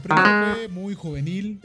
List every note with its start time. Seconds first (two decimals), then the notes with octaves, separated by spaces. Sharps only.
0.11 D#3
0.17 F#3
0.25 G#3